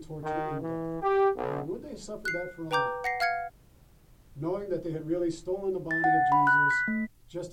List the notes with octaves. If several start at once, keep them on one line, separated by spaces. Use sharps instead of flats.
D#3
E3
G4
B1
F#6 C7
B4 G5 A#5 D6 G6
F#5 A#6 C7
F5 F6 G#6 C#7
A6
F#5
B5
F#6
B6
A3